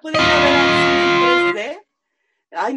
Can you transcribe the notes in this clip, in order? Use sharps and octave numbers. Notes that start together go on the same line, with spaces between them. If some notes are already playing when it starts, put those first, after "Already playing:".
F4 D#5